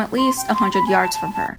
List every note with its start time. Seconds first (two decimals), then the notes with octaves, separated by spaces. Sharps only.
0.17 C6
0.37 G5
0.53 C6
0.73 B5
0.86 G#5
1.02 A5
1.13 A5
1.33 A5